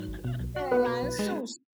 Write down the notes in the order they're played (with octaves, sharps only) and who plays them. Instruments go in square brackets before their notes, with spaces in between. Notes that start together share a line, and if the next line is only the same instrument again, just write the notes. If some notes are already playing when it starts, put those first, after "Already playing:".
Already playing: [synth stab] G#2 F#3
G#1
B2
B1
F#4
[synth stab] B3 [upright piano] B4
[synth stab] B2
B1
G#3